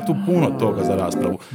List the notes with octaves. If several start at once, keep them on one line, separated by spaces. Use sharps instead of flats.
G3 A3 F5
C4 E4 G#4 B4
E3 G4 A4 B4 C#6
B3 D4 F#4 D#5 F5
F4 D5
A3 B3 D4 G4 C5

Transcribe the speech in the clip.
tu puno toga za raspravu.